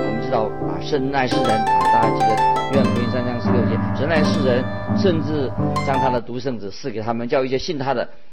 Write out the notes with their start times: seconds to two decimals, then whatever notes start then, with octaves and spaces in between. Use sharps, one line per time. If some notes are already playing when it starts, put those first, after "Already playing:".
Already playing: D3 C4 E4 G4 C5 E5
0.60 D3 C4 E4 G4 C5
1.31 D3 C4 E4 G4 C5 G5
1.44 E5
1.49 G5
1.67 A5
1.81 C6
1.85 A5
2.02 D3 C4 E4 G4 C5 C6
2.20 G5
2.30 C6
2.37 A5
2.56 E5
2.73 A1 G2 G3 D5
2.84 C5
2.96 D5
3.45 A1 G2 G3
4.16 A1 G2 G3 D5
4.25 C5
4.34 D5
4.87 A1 G2 G3
5.58 G2 D3 C4
5.76 C6
5.94 A5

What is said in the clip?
我们知道啊，神爱世人啊，大家记得约翰福音三章十六节，神爱世人，甚至将他的独生子赐给他们，叫一些信他的